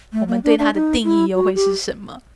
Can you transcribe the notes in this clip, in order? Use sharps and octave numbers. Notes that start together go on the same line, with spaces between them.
A3
A#3
D4
D4
D#4
E4
F#4
G4